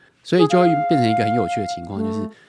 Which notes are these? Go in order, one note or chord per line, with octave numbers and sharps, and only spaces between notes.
G#4
F5
A3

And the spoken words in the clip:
所以就会变成一个很有趣的情况，就是